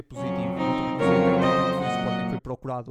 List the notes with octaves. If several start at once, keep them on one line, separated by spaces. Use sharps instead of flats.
F2 C#3 F#3 C#4
C4 D#4
F2 C#3 F#3 A#4 C#5
C5 D#5
A#2 F#3 D#5 F#5